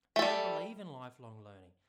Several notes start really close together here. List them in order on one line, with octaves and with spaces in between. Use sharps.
A3 A4 G3